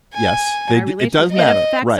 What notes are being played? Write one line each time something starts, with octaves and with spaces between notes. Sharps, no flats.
G#5
D#5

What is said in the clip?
Yes, they it does matter. It affects right.